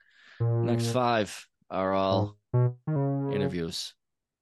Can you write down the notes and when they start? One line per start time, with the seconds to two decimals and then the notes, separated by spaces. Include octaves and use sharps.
0.40 A#2
2.11 G#2
2.53 B2
2.87 D#3
2.96 C#3